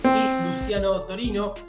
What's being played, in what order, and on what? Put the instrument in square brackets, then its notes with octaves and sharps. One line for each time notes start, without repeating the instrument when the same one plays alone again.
[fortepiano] C4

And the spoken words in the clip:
y Luciano Torino.